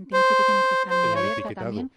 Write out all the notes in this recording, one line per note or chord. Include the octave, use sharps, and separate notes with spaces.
C5
C5
C#5